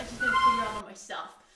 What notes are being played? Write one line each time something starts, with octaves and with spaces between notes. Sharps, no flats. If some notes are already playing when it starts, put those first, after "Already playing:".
F#6
F6
C6